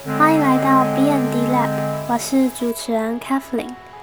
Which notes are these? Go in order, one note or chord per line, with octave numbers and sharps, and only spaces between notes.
D3 G#3 C4